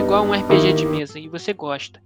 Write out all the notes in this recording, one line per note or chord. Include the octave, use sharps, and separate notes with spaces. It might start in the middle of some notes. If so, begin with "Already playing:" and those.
Already playing: G2 G3 B3 D#4
D#3 A#3 E4 G4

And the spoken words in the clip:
igual a um RPG de mesa e você gosta.